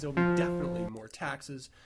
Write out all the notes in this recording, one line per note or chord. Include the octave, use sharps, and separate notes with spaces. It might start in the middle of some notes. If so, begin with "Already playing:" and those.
F3